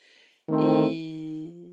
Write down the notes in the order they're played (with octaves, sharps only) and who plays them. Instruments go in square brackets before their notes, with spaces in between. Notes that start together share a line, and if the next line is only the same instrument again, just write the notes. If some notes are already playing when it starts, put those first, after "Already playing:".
[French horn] D#3 [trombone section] A3 C4